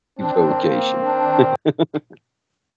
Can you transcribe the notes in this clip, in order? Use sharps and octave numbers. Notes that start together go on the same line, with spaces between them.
C4 D4
D#3
A#3
D#3
D4
D#3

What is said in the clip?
evocation.